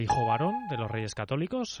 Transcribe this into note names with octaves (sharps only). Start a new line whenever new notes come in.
G#5